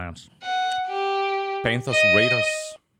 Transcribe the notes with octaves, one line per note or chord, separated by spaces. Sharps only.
F#5
G4
D#5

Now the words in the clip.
Lions. Panthers, Raiders.